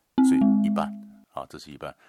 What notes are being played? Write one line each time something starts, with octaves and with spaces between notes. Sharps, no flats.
C4
G#3